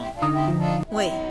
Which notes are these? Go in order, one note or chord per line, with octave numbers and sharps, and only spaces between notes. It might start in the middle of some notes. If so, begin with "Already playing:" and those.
D3 D#4 D#5
F3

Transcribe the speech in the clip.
Hein. Oui,